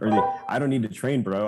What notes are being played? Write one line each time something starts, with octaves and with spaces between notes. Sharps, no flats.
D#5
G5
B4
G5